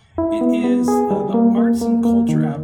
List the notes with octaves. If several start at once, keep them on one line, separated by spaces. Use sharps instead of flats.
E4
B3
B3
G#4
G3
A#3
A#3
A#3
A#3
D#3